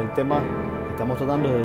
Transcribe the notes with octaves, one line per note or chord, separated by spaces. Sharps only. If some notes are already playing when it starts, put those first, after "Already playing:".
Already playing: G#1 F#2 C#3 E3
E1 D2 C3 E3 G#3
F2 C3 D#3 G3 A#3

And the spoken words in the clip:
el tema que estamos tratando desde